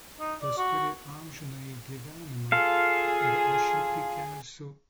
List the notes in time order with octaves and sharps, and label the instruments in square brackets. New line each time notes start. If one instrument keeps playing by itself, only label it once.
[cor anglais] D#4
D5
F#4
[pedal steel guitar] F4 A4 F5 [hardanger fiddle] G#4